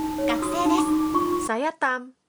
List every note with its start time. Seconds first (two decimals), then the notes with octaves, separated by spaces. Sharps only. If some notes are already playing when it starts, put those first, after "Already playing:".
Already playing: D#4
0.18 C#5
0.30 E6
0.42 F#4 D#6
0.65 D#4
0.78 D6
0.91 D#4
1.14 F4 C#6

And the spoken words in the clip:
Gakusei desu. Saya Tam.